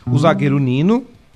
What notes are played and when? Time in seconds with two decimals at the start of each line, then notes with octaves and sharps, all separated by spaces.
0.07 B2
0.17 D3
0.26 G3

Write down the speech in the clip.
O zagueiro Nino,